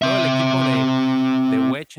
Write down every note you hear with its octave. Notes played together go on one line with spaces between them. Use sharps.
C4 E5